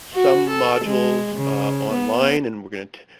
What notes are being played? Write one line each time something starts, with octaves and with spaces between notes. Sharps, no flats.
F#4
A4
G#3
C#3
B3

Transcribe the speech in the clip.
some modules uh, online, and we're going to